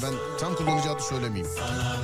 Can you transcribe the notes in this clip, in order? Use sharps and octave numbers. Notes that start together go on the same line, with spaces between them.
A4 B4 C#6
G5